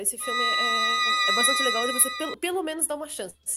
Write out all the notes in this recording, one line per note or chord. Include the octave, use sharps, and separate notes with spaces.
D#6 B6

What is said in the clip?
esse filme é, é bastante legal de você pelo, pelo menos dar uma chance.